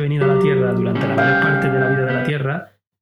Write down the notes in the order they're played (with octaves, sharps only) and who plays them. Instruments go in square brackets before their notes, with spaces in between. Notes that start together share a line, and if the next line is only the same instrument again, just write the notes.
[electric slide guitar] F#3 [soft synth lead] G4
[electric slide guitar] C#3 G3 C#4
[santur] F5 G5
[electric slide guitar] B3